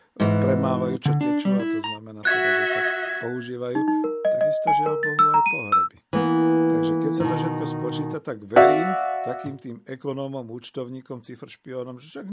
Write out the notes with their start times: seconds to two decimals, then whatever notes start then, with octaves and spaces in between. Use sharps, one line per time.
0.20 G#2 E3
1.05 D3
1.21 D4
1.45 G3
1.60 E4
1.84 A#5
2.25 F#4 E5 F#6 G#6
3.75 D#4
3.88 D#4
4.04 A#4
4.25 D#5
4.41 D#5
4.67 G#5
4.86 A#4
5.03 A6
5.19 E6
5.34 A#5
5.46 D#7
5.72 E6
6.13 E3 A#3 B3
7.20 B2 D#3
8.56 F#4 D5 E5 F5